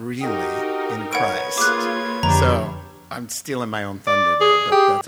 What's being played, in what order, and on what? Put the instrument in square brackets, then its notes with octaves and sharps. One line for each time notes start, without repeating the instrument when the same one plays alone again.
[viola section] D#4 A#4 [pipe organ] F#4 G4 D#5
[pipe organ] B4 C#5 G#6 [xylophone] F#5 D7
[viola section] A#3 F4 G#4 [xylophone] D6 F#6
[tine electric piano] F2 D3 F3 [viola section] B3 D4 G4 [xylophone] A#5
[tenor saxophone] D5
G#4
G4